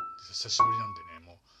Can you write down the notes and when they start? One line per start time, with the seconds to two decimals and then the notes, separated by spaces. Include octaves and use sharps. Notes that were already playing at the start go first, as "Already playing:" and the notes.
Already playing: E6
0.59 C#6